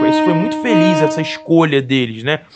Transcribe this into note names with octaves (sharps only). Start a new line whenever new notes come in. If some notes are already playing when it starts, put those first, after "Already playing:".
Already playing: D#4
D#4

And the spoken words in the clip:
Isso foi muito feliz, essa escolha deles, né?